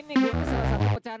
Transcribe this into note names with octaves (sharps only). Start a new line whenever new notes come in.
C4
E2
C2
C2
G#2